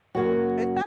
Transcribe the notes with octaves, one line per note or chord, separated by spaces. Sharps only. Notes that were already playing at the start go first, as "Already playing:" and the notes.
F#2 C#3 F#3 A#3 F#4